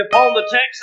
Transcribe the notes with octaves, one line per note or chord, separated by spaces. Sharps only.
D#5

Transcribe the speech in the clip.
upon the text